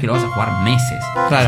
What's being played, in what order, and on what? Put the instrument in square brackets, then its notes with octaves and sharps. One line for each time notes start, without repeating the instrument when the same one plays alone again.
[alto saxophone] F4 [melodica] C6 C#6
[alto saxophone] F5
[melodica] E5 C6 E6
C4 F4 B4